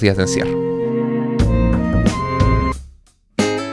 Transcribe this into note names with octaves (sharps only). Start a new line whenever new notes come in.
C3 F3 C4 A#4
C3 D#3 A#3
F2 F3 A#3 D#4 C5
D#5
F2 C3 F3 G#3 C4 C6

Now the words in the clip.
días de encierro.